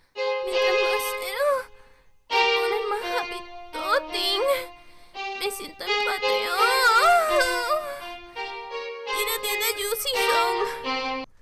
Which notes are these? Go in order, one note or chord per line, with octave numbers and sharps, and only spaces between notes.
G#4 C5
G#4 C5
G4 A#4
F4
D#4
F4
G4
G#4
G#4 C5
G4 A#4
G4
F4
F4
G4 A#4
A#4 C#5
G#4 C5
G#4
G4 A#4
C4